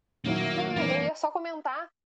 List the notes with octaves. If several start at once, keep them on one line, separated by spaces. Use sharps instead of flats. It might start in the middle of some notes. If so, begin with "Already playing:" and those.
F#2 D#3 F#3 A#3 C#4 E4
F#2 E3 A#3 B3 D#4